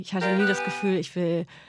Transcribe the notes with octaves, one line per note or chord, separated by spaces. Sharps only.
F4 G4 A#4 D5
B3 G4 B4 F#6
G#5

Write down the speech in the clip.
Ich hatte nie das Gefühl, ich will